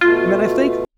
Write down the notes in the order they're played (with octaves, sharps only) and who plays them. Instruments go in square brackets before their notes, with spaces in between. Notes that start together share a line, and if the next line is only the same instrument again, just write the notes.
[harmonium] B2 A3 [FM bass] F4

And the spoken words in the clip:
I mean, I think